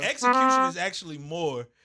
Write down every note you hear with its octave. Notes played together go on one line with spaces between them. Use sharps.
B3
C4